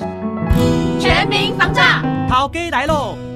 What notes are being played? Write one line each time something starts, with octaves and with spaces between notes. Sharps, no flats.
F#2 E5 G#5
A3
E3
C3
F#3
D#3
C3
F#3
D#3
D#3
C4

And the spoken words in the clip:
全民防诈，陶哥来喽！